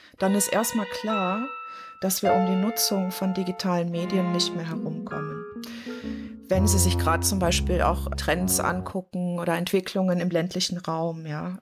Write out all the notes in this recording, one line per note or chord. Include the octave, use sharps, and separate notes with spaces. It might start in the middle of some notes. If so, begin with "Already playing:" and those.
B4 A#5
E6 E7
A4 F5
F3 G#3 F4
F#3 G#3 A#3 B3
G#4 D6 D#6 F6 G#6
A#3
B3 A4 F6
D2 A3 B3 C#4
F2
C#2
F#2